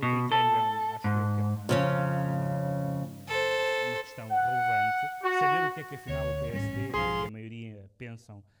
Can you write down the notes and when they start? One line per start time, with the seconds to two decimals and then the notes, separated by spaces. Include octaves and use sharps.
0.02 B2
0.32 A4
1.04 G#2
1.69 F2 C#3 C#4
3.28 A4 C5
4.30 F#5
5.23 F#4
6.08 D2 C#5
6.53 A1 G#2 G3 C#4
6.94 B1 F3 G#4 F5 C6